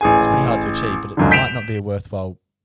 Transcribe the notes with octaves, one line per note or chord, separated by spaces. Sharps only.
A1 G#4 G#5
C#2 F#2 D3
G6 B6 D7 E7 F7